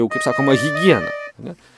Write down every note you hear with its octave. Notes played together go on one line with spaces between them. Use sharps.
D#5
D#5
D5
D#5
D5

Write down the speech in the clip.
jau, kaip sakoma, hygiena. Ne.